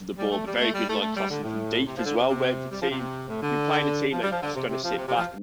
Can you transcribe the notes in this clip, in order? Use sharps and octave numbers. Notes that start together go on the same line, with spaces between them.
G3
A3
G3
A3
G3
A3
A3
G3
D3
A2
C3
F3
D3
C3
C3
G3
F3
C3
A2
D3
F3
G3
F3
D3
C3
C3
F3
C3
C3
F3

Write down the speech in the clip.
of the ball, but very good like crossing from deep as well. Where the team, you're playing a team that's just going to sit back and